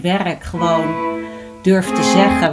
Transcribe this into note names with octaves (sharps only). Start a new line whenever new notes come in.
A3 E4 B4
A3 C4 G#4 C5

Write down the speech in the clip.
werk gewoon durft te zeggen